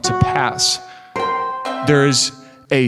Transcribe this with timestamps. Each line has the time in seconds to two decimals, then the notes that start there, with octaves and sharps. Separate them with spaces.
0.04 F#4
1.16 A#4 C5 G5
1.65 C4 E5 G5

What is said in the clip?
to pass, there is a